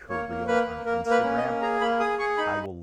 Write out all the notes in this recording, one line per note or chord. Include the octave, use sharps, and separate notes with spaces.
A#3 C#5
A#3
A#3 B4
A#3
A#3 A#4
A#3
B4
C#4
D#5
A#3
G#4 A#5
A#3 B5
G#4 D#6
G#4 C#6
D#4 B5